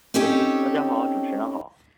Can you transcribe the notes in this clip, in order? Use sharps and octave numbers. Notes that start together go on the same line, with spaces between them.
C4 C#4 D#4 G4 A4 C#5